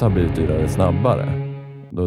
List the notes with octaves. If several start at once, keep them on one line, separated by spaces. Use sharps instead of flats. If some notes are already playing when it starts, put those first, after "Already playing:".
Already playing: G#1
C#3
G#1
C#3
C#3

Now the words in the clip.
har blivit dyrare snabbare. Då,